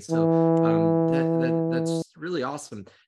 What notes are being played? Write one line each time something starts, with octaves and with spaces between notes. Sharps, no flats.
E3